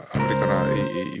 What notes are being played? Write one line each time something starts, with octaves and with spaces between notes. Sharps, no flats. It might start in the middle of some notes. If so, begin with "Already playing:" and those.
C#2 A#4 C5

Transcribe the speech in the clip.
Amerikana í, í